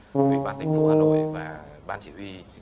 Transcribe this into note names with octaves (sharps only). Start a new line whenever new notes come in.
C#3
D#3